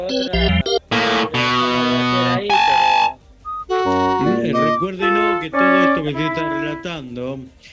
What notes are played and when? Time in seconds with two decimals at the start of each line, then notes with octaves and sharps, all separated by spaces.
0.09 C4 B4 C#5
0.33 B1 F3 G4 E5
0.49 E2 F3 G3
0.66 G4 A#4 F5
0.92 A2 A#3
1.34 B2
2.50 G#5 A5
3.45 D#6
3.69 F#4 A4
3.85 F#2 A#5
4.25 A#2 D5
4.54 D#5 D6
4.99 F4 A4
5.54 C#4 D5
6.14 E4